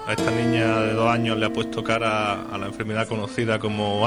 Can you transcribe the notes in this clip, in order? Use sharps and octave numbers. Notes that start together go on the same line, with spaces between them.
A#3 E4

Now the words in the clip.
A esta niña de dos años le ha puesto cara a la enfermedad conocida como